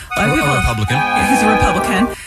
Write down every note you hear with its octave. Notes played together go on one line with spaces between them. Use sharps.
F#5 D#6
G#2 B3 G5 G#5
C3 D#3 G#3 G4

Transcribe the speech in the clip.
a lot of people. A Republican. He's a Republican,